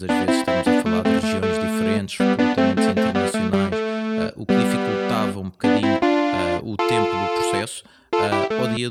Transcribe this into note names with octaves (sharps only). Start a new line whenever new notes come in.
B3 D4
C4 E4
C4 E4
B3 D4
A3
A3 C4
A3
A3
G3 B3
B3 D4
A3 C4
A3 C4
A3 C4
G3 B3
A3
G3
A3
G3 B3
B3 D4
C4 E4
D4 F4
F4 A4
F4 A4
E4 G4
A3